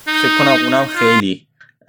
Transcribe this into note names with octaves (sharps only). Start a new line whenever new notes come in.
D#4
F4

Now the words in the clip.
فکر کنم اونم خیلی